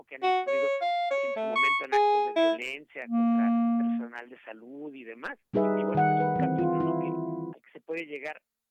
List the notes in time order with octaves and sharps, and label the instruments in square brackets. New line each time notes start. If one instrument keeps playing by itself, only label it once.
[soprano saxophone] F#4
C#5
F5
C#5
A3
C#6
G#4
E4
[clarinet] A#3
[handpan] G3 D#4 G#4 B4 E5
D#3 F#5
B4
E3 C4
F4
E4